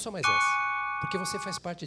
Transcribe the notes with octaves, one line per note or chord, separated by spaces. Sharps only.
G#5 C#6 D6 F#6 C#7 D#7